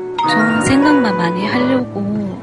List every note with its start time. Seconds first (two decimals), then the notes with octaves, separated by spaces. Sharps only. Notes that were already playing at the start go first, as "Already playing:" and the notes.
0.24 D#3 B3 D#4
0.82 B4 B5
1.41 D#3 G#3 C#4 B5
1.60 B4 B5